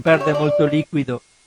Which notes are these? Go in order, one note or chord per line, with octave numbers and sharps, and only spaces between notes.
E5
G4
C#5
D4
D5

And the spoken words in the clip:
perde molto liquido.